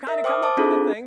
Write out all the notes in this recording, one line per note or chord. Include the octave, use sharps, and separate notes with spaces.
A#4 E5
C5 G5 D6 D#6 F6
C5 A5 D6
C4 D4 D#4 F4 G#4 A4